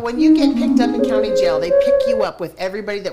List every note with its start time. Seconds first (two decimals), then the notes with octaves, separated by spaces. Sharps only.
0.16 D#4
0.37 C#4
0.52 A#3
0.67 C4
0.82 G#4
0.99 C#5
1.04 C5
1.25 C5
1.69 C#5
1.84 C#5
1.98 C5